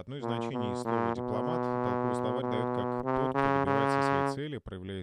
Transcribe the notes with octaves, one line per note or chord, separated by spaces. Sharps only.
A#2
B2
A#2
B2
B2
C3
C#3
C#3